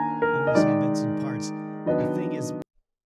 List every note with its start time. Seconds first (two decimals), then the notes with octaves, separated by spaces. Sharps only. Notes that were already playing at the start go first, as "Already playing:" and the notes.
Already playing: D#3 A#3 D4 G#5 A#5
0.22 A#4
0.47 D#5
0.55 D#3 G#3 D#4 D5
1.86 D#3 F#3 B3 D4 D#5